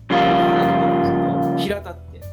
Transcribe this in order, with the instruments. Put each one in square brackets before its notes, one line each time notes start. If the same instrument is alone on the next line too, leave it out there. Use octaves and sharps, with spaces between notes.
[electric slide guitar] C#3 F3 G3 A#3 F4